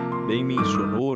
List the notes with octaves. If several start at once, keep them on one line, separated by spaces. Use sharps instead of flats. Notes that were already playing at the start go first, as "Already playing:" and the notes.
Already playing: C3 F3 A#3 A5
C6
G2 D#3 A3 D6
D#6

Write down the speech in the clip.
bem mencionou,